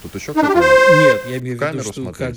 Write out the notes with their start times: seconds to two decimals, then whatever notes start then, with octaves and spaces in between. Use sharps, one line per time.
0.36 D#4
0.42 D4
0.48 G4
0.54 F4
0.60 C5